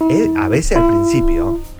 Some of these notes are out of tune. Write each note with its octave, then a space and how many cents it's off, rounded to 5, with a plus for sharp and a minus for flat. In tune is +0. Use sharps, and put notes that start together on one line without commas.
E4 -40
E4 +35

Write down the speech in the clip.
es a veces al principio,